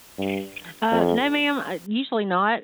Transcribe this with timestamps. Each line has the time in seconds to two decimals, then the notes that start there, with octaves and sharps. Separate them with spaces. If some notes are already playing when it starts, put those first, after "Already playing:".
0.18 G2
0.92 F2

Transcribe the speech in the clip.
Uh, no, ma'am. Uh, usually not.